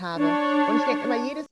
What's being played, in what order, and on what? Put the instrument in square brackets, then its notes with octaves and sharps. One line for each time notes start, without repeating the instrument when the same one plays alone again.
[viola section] D4 C#5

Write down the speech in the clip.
habe. Und ich denke immer, jedes